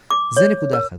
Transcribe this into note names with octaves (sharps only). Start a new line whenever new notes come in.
D6
C#5
A#4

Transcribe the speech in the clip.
זה נקודה אחת.